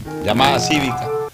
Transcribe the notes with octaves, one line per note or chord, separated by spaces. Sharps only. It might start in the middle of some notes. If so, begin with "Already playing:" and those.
D#3 A#4 G#5
A#2 C#3 F3
G#4 D#5 F5 F#5
C#3 G#5 E6
F#5 C6 D6
A4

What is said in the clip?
llamada cívica,